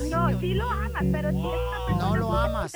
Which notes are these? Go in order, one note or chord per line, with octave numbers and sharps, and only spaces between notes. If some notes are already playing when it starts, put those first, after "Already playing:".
Already playing: B1 B4
B2 F#3
C#2
C#3 F#3
A#1 B4
G#2 D#3 F#3
B1 D5
D#5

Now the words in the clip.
No, sí lo amas, pero si esta persona No lo amas.